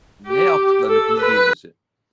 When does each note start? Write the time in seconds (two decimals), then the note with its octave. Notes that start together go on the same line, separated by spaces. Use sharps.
0.27 G4
0.89 A4
1.20 B4